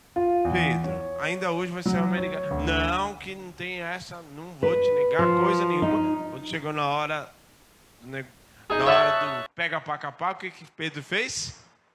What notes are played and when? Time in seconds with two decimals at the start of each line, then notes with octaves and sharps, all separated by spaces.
0.16 F4
0.45 E2
0.84 C#5
1.86 F#3
2.17 C#5
2.51 D2
4.63 B4
5.19 F3
5.82 D#4
8.70 D#4 G#4
8.86 C#5 E5 F#5 A5 C#6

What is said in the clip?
Pedro, ainda hoje vai me negar. Não, que não tem essa, não vou te negar coisa nenhuma. Quando chegou na hora do, na hora do pega paca pá, o que, que Pedro fez?